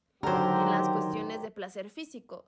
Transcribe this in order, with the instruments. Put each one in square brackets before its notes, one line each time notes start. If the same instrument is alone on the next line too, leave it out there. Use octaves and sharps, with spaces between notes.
[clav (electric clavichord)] D3 F#3 [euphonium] D#3 [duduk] G4 [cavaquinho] A#4 C5